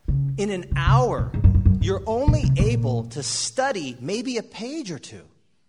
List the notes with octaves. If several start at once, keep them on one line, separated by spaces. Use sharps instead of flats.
C#3
C#3
C3
A#2
G#2
F#2
F#2
F#2
G#2
A#2
C3
A#2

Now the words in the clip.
In an hour, you're only able to study maybe a page or two